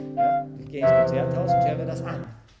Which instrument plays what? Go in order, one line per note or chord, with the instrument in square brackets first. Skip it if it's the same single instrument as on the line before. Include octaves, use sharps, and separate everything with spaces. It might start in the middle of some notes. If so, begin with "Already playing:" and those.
Already playing: [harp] D3 G3 C4
[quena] F5
[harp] E2 C3 F3 [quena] E5
[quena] F5